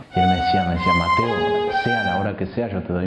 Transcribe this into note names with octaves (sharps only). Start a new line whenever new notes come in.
F#5
C6
G#4
G5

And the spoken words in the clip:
Y él me decía, me decía, Mateo, sea la hora que sea, yo te doy